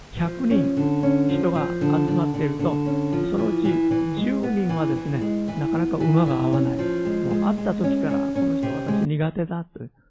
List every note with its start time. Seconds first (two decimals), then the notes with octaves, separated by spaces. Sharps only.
0.24 F3
0.51 C#4
0.77 D3
1.03 C#4
1.29 F3
1.55 F3
1.81 D3
2.08 D3
2.34 D3
2.59 D3
2.86 C#4
3.12 F3
3.38 E3
3.65 E3
3.91 E3
4.17 G#3
4.43 B3
4.69 E3
4.96 E3
5.21 G#3
5.48 E3
5.74 B3
6.00 E3
6.26 E3
6.53 C#4
6.79 F3
7.05 G#3
7.31 G#3
7.58 G#3
7.84 C#4
8.10 C#4
8.36 C#4
8.63 C3
8.88 G#3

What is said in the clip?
100人 人が集まっていると、そのうち10人はですね、なかなか馬が合わない。もう会った時から、この人私苦手だという、